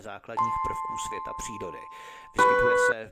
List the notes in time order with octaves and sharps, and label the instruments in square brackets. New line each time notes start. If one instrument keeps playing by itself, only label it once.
[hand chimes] A5 C6
[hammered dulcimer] B4 [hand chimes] C#6